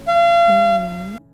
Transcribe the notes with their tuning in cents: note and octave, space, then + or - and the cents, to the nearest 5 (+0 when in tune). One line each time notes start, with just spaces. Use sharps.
F5 -35